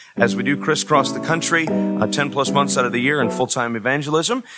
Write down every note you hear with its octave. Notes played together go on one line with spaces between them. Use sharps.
D3 G3 B3
C3 E3 A3 C#4 E4
G3 B3 D#4
C#3 E3 G3 B3 E4
F#3 B3 E4 A4 C5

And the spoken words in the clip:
as we do crisscross the country, uh, 10 plus months out of the year in full-time evangelism.